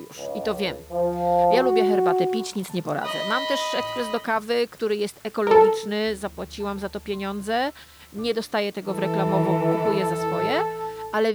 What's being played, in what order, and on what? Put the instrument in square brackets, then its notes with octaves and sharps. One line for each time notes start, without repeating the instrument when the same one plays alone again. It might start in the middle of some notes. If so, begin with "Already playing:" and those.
[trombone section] C#2
F3
F#4
[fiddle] D#5 B5
[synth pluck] A4 A#4
[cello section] E3 [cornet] A4